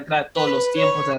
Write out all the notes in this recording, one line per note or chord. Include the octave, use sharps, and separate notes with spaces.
B4
C#5